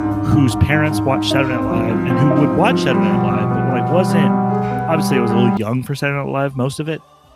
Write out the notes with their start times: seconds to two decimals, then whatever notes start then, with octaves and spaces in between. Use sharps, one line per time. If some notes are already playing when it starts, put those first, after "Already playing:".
Already playing: G#2 D4
0.11 G#2
0.31 G#2
0.51 G#2
0.71 G#2
0.91 G#2
1.10 G#2
1.31 D#4
1.50 C4
1.70 F3
1.91 F3
2.10 C4
2.30 D#4
2.50 F3
2.70 F3
2.90 G3
3.11 B2
3.31 B2
3.50 B3
3.70 B2
3.91 G3
4.10 G3
4.30 B2
4.50 G#4
4.70 B3
4.90 G3
5.11 G#4
5.29 G3